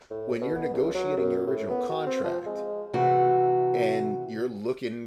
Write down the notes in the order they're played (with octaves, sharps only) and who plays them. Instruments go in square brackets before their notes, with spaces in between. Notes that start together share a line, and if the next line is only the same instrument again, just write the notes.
[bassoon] A2
B2
B3
C#2
F#3
F#2
A2
B3
F#4
C4
F3
G#3
[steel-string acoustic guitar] C3 E3 A3 F#4